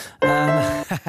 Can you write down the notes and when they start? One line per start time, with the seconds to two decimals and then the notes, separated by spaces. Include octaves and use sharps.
0.22 D3 C5
0.48 E5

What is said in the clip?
Ähm